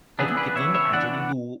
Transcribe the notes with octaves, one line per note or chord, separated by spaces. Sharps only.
C#3 E3 B3 D4 E4 G#4
B4 D5
C#5 E5
C#5 E5
E3 B3 D4 D5 F#5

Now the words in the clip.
ในธุรกิจนี้มันอาจจะยังดู